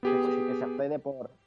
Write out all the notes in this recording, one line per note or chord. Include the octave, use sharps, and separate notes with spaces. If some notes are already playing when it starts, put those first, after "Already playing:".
B3 G4 G#4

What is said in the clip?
sí. que se accede por,